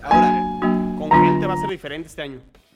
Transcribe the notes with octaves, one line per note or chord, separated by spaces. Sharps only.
F#3 A#3 D4 F#4 G#5
F#3 A#3 D4 F#4
D3 F#3 B3 D4 F4 A#5